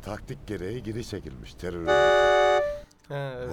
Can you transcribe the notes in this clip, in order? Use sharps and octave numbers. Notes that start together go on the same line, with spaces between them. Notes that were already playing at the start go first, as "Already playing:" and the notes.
F#4 G#4 D5 F#5